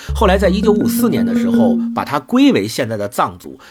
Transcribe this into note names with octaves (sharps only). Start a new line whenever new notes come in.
C#2
F#3
F#3
A#3
A#3
A#3
A#3
A#3
A#3